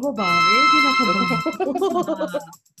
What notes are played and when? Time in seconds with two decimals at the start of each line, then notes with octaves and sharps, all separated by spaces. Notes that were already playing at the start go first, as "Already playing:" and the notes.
0.21 C6 E6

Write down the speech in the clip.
babae. Kinakabahan. Ah,